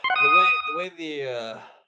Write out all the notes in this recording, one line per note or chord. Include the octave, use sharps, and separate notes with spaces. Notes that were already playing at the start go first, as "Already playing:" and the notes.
C6
F#5
D#6